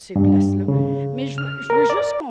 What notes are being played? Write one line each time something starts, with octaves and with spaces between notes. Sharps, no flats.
G2
C#3
F6
A#4
D5